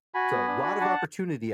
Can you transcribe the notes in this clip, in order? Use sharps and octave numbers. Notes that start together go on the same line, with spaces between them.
F#4 G#5 B5
B3
D4
F#4
D4 F#5 A5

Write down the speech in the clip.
So, a lot of opportunity